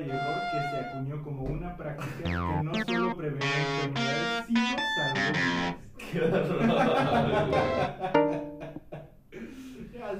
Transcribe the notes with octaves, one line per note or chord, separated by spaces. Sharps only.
F5
F2
A3
A#3
C#3
A#3
B3
A5
G2
F2
G#1 D#2
E2 C5 E5
D#3 D4 A#4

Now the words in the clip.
y error que se acuñó como una práctica que no solo prevenía enfermedades, sino salvó vidas. Qué horror, güey. Ya